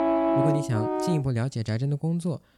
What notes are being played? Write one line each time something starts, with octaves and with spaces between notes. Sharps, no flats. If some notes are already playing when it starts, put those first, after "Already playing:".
Already playing: C#4 E4
A2 F#3
D#4 F#4